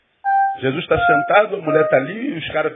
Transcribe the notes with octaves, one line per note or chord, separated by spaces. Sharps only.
G5
F5
D#5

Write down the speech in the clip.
Jesus está sentado, a mulher está ali, os caras